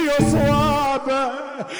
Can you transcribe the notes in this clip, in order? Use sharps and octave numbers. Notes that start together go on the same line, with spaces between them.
D#1 G#1 C3 D#3 A3 D#4 E4 G5